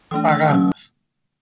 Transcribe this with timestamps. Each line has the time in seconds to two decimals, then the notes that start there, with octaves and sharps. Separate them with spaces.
0.11 E3 A3 D4 D#6
0.30 E6
0.49 D3 F#3 A#3 C#4 D#6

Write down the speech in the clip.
paganas,